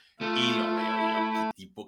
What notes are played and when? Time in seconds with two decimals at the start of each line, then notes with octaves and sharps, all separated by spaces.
0.20 A3 F4
0.77 E4